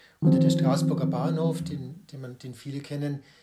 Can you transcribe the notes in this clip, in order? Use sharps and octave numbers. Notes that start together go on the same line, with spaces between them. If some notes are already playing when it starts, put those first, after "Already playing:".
D#3 F3 C4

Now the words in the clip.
Oder der Straßburger Bahnhof, den, den, man, den viele kennen,